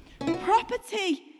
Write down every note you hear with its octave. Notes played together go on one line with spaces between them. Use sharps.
C#4
E4
F#4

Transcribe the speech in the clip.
Property